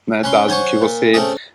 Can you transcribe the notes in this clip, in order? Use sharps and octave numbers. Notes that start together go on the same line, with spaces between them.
C#4 B4 C6
F#3 C5 G#5 C#6
A#2
A3 C4 C#4 E4 G#4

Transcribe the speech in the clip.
né, das o que você